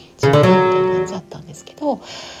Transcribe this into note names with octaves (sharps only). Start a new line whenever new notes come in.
C#3
D3
F#3